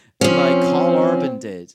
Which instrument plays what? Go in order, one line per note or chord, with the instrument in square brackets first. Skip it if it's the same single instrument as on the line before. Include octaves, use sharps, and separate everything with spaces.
[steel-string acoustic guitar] F3 C#4 [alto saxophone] C4